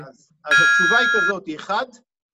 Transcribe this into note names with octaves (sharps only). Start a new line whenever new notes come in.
F6 G#6 D#7